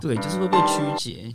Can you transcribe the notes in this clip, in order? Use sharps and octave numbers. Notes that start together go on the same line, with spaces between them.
G2
D#3 G3 A5 C6